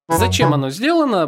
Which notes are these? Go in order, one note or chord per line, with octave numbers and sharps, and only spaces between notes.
E3
F#2 F#3
C#3 E3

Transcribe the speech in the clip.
Зачем оно сделано?